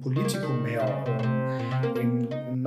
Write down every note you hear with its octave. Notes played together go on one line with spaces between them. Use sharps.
D#3
A#3
G3
D#3
C3
C#3
C3
C#3
C3
A#2
C3
A#3
A#3
D#4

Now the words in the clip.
Politikum her ähm, in, in,